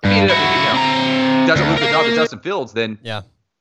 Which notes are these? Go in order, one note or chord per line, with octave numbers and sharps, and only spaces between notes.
G2
E4 F#4
C4 A#5
D2
A#4 F5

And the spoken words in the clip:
If he ended up, if he, you know, doesn't lose the job to Justin Fields, then Yeah,